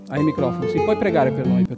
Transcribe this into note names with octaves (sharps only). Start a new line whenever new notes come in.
C5
F3
A4
G#4
D4
A3
C#3
F#3